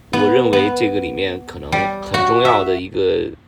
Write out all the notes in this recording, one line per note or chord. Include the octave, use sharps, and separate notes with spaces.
B3
B3
G3
F#4
E5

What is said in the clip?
我认为这个里面可能很重要的一个